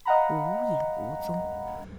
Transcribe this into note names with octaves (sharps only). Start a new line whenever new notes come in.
D#5 F5 F#5 A#5 B5